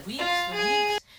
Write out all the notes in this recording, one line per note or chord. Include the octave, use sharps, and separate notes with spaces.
F4
G#4 G#5